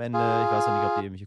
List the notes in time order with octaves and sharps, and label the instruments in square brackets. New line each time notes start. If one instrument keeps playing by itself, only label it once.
[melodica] F4 G#4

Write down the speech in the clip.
Ende. Ich weiß auch nicht, ob die irgendwelche